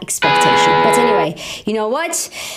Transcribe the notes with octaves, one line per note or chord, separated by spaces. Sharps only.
G#4 B4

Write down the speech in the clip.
expectation. But anyway, you know what?